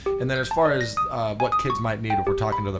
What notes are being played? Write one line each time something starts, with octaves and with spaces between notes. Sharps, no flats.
G4
G6
A5
D5
A#6
D#6
G#5
D#6
C#6
G5
G4
B5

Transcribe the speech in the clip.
And then, as far as uh, what kids might need, if we're talking to the